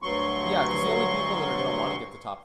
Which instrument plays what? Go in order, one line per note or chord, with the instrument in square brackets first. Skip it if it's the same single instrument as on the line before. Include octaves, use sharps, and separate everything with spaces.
[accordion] D2 G2 F#3 C6 C#6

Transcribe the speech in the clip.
yeah, because the only people that are going to want to get the top of